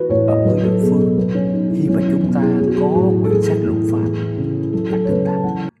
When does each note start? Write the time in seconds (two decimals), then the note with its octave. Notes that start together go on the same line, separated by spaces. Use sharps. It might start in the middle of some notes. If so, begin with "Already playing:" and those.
Already playing: E3 F#4 B4
0.09 A2 C#5
0.28 D#5
0.45 F#3 B4
0.64 A4
0.81 B2 G#4
0.99 A4
1.17 F#3 B3
1.35 C#4
1.52 B2 D#4
1.70 E4
1.88 F#3 C#4
2.05 E4
2.23 B2 E4
2.41 G#4
2.59 F#3 G#4
2.67 F#4
2.75 G#4
2.95 A2 F#4
3.24 A4
3.30 E3 G#4
3.67 A2
4.02 E3
4.37 C#3
4.73 F#3 A4
4.91 A4
5.04 C#5
5.08 C#3 B4
5.27 A5
5.44 E3 F#5